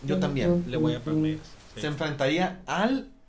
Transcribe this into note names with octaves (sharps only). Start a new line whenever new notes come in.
F#3
F3
D#3
D#3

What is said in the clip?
Yo también. Le voy a Palmeiras. Se enfrentaría al